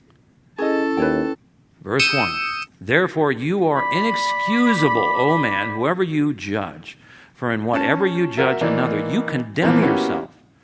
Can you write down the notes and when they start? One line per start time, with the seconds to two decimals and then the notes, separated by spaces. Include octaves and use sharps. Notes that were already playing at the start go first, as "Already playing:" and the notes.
0.58 C#4 E4 G#4 A4 D#5 A5
0.97 D#2 B4 C#5 G5
1.99 D#6 E6 G6 C#7 D#7 E7
3.75 D5 B5
7.74 C#4 A5
8.37 F#4 A#4 E5
8.61 D#3 E3 A#3 D#4 D5
9.62 A#2 E3 F3 A#3 C4
9.82 A#3 B3 C#4 E4 F#4 G4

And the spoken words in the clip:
Verse 1 Therefore, you are inexcusable, O man, whoever you judge. For in whatever you judge another, you condemn yourself.